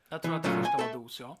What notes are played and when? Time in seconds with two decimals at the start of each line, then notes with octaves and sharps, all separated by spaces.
0.24 E3
0.44 A#2 F#3 A3 C#4 F4
0.65 G#5
0.79 A4 E5